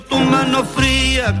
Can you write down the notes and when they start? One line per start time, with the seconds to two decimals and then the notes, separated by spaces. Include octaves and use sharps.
0.13 F2
0.19 D#3
0.26 C#3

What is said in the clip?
tu mano fría,